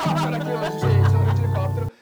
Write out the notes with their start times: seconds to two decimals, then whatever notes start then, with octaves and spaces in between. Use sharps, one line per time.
0.04 D#3 G3 B3 D#4
0.45 A4 D#5 F#5 G#5 A5
0.81 C2 G2 F#4 B6
1.15 A#4
1.44 A5